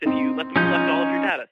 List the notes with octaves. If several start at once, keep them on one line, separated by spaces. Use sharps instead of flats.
C4 D#4
F3 C#4 D#4 G6